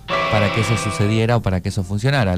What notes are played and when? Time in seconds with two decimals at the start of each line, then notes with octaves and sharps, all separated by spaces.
0.10 E3 C4 E4 B4 C#5 D6 B6